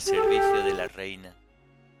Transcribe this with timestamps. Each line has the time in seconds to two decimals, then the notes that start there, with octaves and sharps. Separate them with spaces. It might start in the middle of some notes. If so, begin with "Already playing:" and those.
0.06 G4
0.16 A4
0.25 G4